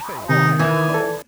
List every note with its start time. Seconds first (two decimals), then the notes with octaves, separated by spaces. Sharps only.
0.29 C3 D#3 D#4
0.59 E3 G#5 E6
0.90 A4 D5